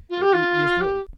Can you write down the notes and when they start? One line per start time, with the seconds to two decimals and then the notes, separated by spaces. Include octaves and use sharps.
0.09 F4
0.21 G4
0.33 F4
0.80 G4